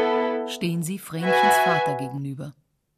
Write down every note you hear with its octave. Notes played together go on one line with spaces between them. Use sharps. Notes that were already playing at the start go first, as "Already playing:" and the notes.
Already playing: B3 E4 A4
F#4 B4 E5 G#5